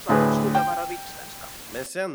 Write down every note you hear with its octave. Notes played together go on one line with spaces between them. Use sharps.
D2 A2 G#4 B4
G5